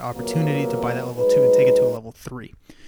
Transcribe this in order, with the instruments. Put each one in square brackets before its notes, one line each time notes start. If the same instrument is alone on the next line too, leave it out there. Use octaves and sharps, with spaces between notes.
[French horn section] E2 C3 F#3 A#3 F4 A#4
F#3 G#3 D#4 B4